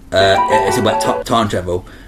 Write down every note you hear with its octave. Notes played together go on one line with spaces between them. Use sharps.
F4 G4 D#5
G5 B5
G4 E5 A5
F#4 G4 G5
C#5 A5
B4